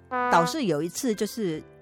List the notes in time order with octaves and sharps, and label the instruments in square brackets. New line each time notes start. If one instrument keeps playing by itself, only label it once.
[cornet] B3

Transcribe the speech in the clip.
导致有一次就是